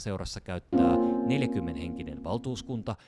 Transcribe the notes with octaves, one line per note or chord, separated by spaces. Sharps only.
A#3 C4 C#4 F4